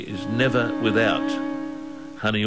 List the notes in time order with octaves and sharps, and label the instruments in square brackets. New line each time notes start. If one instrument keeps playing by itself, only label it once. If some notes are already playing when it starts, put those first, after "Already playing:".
[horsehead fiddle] C#4 D#4